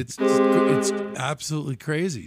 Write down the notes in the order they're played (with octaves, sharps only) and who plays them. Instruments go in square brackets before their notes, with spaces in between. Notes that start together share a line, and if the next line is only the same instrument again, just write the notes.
[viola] G#3 [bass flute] C4 [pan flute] G4